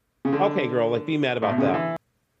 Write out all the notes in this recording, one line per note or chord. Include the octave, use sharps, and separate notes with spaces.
C#3
D3
A2
B2
C#3
D3
E3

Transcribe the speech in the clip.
Okay, girl, like, be mad about that.